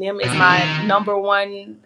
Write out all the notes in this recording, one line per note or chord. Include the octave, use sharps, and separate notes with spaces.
B2
D#3
C3
E3
D#3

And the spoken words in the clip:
Them is my number one.